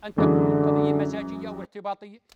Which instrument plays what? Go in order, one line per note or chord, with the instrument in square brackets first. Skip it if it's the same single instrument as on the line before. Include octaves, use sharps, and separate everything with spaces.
[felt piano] F#2 E3 G#3 [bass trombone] D3